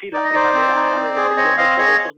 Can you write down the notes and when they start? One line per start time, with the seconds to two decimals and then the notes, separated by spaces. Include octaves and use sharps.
0.13 D#4 D5
0.24 D#5
0.34 D#4 C5 D5
0.54 C4
0.75 D#4
0.96 C4
1.17 G#4
1.37 C4 C#5 D#5
1.58 C4 D#5 F5
1.78 G#4 C#5 D#5